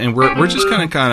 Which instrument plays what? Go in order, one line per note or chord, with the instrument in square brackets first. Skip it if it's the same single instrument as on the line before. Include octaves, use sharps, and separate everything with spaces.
[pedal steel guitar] C#4 G4
F3 A#3 C4
[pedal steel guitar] G3 D#6 F6 [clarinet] G4
[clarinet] E3